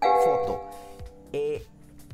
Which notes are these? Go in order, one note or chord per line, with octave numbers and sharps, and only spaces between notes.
G4 B4 F5 F#5 G#5